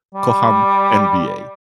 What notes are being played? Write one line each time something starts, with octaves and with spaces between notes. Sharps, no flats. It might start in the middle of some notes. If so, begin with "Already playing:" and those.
G3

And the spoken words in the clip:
kocham NBA?